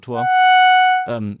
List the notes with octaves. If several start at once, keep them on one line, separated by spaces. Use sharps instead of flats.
F#5